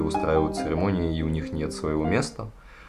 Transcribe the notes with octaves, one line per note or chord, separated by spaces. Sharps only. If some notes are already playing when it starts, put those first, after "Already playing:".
Already playing: G3
D#4 G#5
G3 G5
C4 F5
D#4 D#5
D#4
C4
C4
G3
D#4
A#3 F5